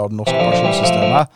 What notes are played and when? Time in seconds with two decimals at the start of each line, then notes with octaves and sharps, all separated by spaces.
0.27 C3 E3
0.39 D3 F3
0.52 D3 F3
0.64 E3 G3
0.83 F3 A3
1.02 F3 A3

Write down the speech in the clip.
av det norske pensjonssystemet.